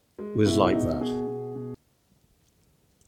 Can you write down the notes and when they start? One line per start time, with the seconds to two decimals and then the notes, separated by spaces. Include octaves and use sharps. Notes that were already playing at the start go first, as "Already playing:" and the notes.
0.19 G#3
0.46 B2 E4
0.63 E4
0.72 B2 D#4
1.00 B2 G#4
1.27 B2
1.55 B2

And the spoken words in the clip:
was like that?